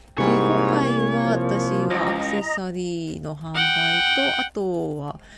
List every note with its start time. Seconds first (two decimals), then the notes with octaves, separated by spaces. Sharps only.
0.18 G#2 C3 E3 G3 A#3 C#5
1.25 F3
1.90 C#2 D#5 A#5
3.55 F#5 G5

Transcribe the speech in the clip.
で今回は私はアクセサリーの販売とあとは